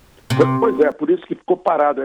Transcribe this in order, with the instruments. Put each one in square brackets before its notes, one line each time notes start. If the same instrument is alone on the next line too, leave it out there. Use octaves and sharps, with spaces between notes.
[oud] C3